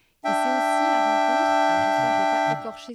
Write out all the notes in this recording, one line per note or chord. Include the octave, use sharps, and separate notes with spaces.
D4 E5 G5